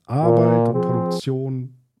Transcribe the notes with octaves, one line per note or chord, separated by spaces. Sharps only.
A#2
F3 C4 G#4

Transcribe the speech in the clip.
Arbeit und Produktion